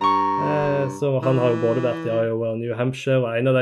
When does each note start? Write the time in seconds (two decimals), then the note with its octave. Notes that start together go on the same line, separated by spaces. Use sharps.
0.01 G2 A#5 C#6
1.23 E3